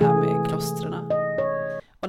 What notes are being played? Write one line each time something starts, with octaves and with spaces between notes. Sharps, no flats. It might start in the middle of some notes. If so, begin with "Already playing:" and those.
C3 E3 A3 G#4
D#5
C#5